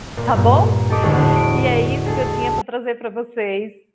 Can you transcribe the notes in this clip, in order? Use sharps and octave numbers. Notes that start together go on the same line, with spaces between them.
A#2
G2 A#2
G4 A4 D#5 D6
E1 A2 D3 G#4 C#5 D5
D7
G#4 A4